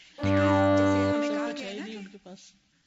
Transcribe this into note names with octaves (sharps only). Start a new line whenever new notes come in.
G2 D4